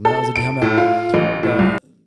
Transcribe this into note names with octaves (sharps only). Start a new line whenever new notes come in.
A4
D7
A2
F4
A1
A2
C2